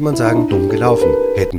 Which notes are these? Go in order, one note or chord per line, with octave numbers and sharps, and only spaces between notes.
E4
D#4
D4
G4
A4
A#4
B4